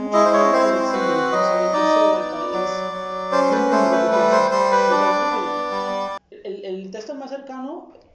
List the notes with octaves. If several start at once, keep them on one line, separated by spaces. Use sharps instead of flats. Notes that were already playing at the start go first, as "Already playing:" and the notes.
Already playing: G#3
E4 D#5
C5
C#5
C4 C5
C5
F#4 B4
F#3 D#5
D#4 D5
B3
F#3
F#3
C#4 C5
B4
A3 C5
B4
G3 B4
C5
G3 C5
B4
D4 D5
B3
G3